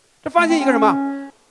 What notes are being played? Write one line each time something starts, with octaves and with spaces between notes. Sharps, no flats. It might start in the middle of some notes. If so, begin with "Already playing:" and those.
A3
C4
C#4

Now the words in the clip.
这发现一个什么？